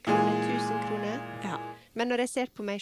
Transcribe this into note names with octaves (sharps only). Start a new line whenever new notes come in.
A#2 E3 G#3 G#4